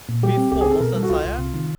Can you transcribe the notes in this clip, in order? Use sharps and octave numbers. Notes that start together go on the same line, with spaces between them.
A#2
G3 G4
C4
C2 G4
G#4
C4 A4
B2 A#4
G3 A4
F#4
C2 F4
C2
C3
D#3